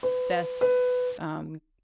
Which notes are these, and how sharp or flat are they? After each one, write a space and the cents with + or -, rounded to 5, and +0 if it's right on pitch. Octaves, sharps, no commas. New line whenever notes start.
B4 +30
B4 +15